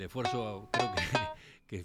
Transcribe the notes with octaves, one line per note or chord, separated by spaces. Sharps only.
F#4
F4
F#4
D4
D#4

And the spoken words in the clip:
esfuerzo creo que, que